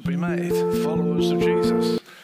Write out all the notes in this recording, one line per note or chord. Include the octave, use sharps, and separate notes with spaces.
F3
F4
A4
A#3
F3
F4
A4
A#3